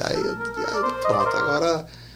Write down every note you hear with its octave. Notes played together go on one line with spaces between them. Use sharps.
A4
A#4
A#4
A4
A#4
D5
C5
D#5
D5
C5
A#4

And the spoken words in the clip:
Aí eu, aí eu digo, pronto, agora